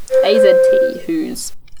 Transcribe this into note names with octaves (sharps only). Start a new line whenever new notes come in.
C5
C#5
C5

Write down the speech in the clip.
AZT, whose